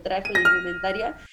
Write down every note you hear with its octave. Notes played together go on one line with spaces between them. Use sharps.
D#7
A#6
F6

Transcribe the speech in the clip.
traje o la indumentaria